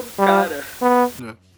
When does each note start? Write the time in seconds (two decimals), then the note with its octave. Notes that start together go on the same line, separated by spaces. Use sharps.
0.19 G3
0.82 B3